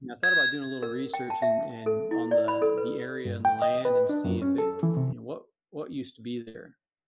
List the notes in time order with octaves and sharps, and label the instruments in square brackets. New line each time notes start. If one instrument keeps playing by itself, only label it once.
[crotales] G#6
[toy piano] A#4
G5
A5
E5
A4
E4
D5
B5
A4
B4
[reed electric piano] G2
G5
D#5
B4
D4
F#2
C#4
A4
E3
C3